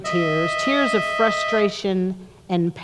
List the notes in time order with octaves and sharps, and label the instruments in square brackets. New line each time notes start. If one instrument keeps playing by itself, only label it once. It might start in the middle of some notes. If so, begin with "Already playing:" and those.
[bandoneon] D#5 E5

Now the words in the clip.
tears, tears of frustration and